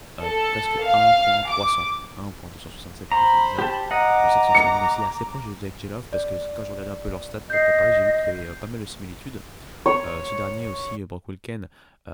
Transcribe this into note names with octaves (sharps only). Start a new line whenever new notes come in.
A4
F5
D6
C5 A#5 B5
G4 A5
D#5 F#5 A#5 D6
C#7
D5
D#5 G6 C7
C#5